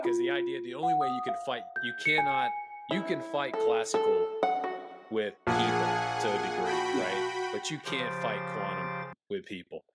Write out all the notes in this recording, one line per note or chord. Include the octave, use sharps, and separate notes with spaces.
F4
F#5
D#6
F5
G6
C#7
G#5
E4
A4
A4
F#5
F#4
A#1 G#4 F#5 G#5
F#4 G5 B5
C#3 F3 G4 C5 D6 A6